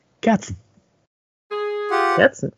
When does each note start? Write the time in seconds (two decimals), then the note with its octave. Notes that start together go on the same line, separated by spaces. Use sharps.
1.51 G#4
1.91 F4 G4 F#5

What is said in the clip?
Kerzen. Kerzen.